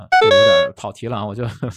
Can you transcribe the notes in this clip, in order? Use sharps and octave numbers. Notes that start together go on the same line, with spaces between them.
F#5
A4
C#5